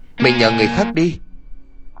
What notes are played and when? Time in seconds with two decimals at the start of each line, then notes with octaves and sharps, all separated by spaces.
0.20 A#3 G#5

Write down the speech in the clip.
mày nhờ người khác đi.